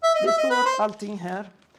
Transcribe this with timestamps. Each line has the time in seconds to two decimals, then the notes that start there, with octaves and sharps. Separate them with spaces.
0.03 E5
0.15 D#5
0.27 E5
0.38 D#5
0.50 B4
0.66 C5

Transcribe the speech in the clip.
det står allting här